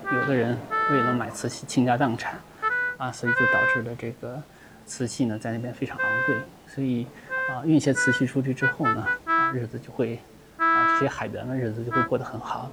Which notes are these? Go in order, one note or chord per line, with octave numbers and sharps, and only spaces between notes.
G4
A4
A4
B4
B4
C5
C5
C5
B4
B4
A4
B4
E4
E4
E4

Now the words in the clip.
有的人为了买瓷器倾家荡产，啊，所以就导致了这个。瓷器呢，在那边非常昂贵，所以啊，运些瓷器出去之后呢，啊，日子就会，啊，这些海员的日子就会过得很好。